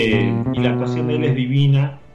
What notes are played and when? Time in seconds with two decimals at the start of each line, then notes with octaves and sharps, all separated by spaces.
0.13 A#2
0.46 C3
0.57 B2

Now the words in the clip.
Eh, y la actuación de él es divina.